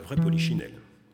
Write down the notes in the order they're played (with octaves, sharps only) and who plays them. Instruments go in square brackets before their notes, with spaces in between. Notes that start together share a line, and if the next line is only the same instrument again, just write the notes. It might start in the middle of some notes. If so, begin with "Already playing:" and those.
[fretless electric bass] E3